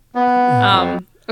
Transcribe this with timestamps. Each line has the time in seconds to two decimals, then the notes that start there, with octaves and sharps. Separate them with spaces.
0.15 B3
0.70 F2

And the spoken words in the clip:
weeds. Um.